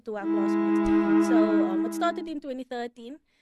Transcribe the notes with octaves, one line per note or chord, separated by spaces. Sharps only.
G#3 E4